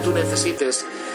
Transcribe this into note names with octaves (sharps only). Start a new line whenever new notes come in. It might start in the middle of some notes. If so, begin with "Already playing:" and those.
Already playing: G#2 F#3 C#4 F4 G#4 C#5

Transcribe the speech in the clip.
tú necesites.